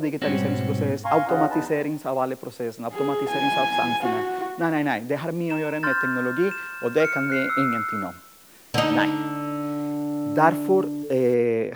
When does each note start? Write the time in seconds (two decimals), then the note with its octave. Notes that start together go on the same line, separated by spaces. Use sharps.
0.22 G#2 B2 G3 C4 C#4 F#4
1.05 F5 G#5 A#5 C6 C#6
1.28 C#3 C#4 F4 D#5 F#5
1.51 E2 D#4 B4 A5
1.67 D#3
2.93 G#4
3.29 G#5
4.03 F#4
5.50 A#5 E7
5.83 C6 F6 G6 A6
6.51 E7
7.00 F6 C#7
7.30 F#6 C7
7.50 E6
8.74 D3 D#4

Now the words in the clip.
digitaliseringsprosess, automatisering av alle prosessene, automatisering av samfunnet. Nei, nei, nei. Det har mye å gjøre med teknologi, og det kan vi ingenting om. Nei. Derfor eh,